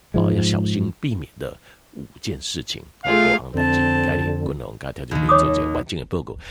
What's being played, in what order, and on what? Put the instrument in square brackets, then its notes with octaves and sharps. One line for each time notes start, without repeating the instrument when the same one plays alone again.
[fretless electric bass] G#2 F3 G#3
[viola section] A3 F4 G#4 [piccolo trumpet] F5
[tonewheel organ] F2 D3 [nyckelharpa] C4 A5
[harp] D#2 D#3
[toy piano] C#5 D6 D#6